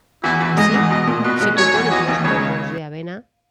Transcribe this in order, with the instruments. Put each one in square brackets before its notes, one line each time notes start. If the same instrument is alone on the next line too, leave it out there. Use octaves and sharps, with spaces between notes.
[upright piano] E2 E3 [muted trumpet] E4
[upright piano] E2 E3
[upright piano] G#2 G#3 [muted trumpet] D#5
[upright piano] E2 E3
[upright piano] B2 [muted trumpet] D#5
[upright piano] A#2
[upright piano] B2 [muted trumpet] B4
[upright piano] G#2 G#3
[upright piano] F#2 F#3 [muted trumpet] C#5
[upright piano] E2 E3
[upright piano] E2 E3 [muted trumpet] D#5
[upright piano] D#2 D#3
[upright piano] C#2 C#3 [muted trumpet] C#5